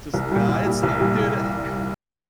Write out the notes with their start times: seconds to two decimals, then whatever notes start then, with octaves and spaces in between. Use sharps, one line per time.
0.14 C2
0.31 A#2 G3
0.48 C2
0.65 A#2 G3
0.83 C2
1.00 A#2 G3